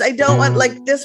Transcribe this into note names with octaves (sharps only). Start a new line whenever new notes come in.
G#4
B2 F#4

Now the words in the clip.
i don't want like this